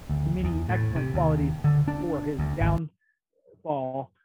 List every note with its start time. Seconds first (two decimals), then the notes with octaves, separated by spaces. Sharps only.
0.10 D2
0.44 E2
0.68 A2
0.95 C3
1.14 D#2
1.64 D3
1.88 D4
2.38 D2
2.61 G#1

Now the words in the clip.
many excellent qualities before his downfall.